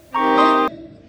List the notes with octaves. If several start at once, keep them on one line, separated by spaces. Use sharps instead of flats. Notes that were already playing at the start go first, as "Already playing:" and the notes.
C4 D#4 G4 A#4 A#5 C#6
C6 D#6